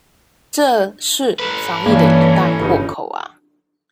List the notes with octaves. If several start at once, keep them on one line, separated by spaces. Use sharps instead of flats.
A4 B4
G2 E3 A#3 C#4
G1 C#3 D#4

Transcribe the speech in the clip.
这是防疫的一大破口啊！